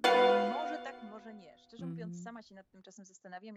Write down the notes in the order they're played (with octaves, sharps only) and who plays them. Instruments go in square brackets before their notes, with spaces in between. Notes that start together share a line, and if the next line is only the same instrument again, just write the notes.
[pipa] B3 F#4 B4 F5